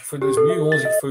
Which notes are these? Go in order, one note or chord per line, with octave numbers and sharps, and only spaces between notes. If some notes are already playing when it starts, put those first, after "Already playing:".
G4
A4
E5
A6
D#5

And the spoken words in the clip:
que foi 2011 que foi